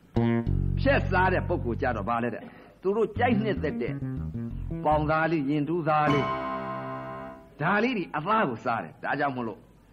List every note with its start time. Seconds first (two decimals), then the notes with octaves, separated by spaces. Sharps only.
0.16 A#2
0.47 F#1
3.16 G2
3.33 C3
3.57 E2
3.70 A#3
3.88 C#3
4.02 C3
4.17 D#2
4.34 A#2
4.51 F1
4.71 E3
4.91 C2
6.07 C2 C6 C#7 F#7